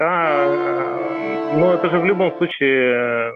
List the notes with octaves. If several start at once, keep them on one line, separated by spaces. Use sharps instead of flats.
D3 F4
D3
D3
D3 E4
A3
D3
F3
D3
F3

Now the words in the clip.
а, ну это же в любом случае